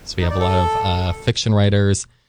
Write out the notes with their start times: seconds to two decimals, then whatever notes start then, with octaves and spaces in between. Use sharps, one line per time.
0.21 D#4
0.30 D5
0.39 A4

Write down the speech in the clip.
So we have a lot of uh, fiction writers,